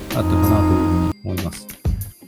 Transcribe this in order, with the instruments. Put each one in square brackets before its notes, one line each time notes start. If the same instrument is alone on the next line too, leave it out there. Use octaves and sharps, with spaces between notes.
[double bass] F2 D#4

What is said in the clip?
あったかなというふうに思います。